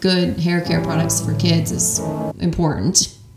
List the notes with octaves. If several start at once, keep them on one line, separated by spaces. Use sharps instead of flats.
A1 E3 G3 C#4
A2 D3
F2 A3
D#3 E3 A3 C#4